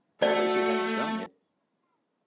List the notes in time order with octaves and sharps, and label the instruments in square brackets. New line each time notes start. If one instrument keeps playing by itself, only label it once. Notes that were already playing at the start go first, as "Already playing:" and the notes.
[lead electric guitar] A3 [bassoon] F#4 [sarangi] A4 [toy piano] D5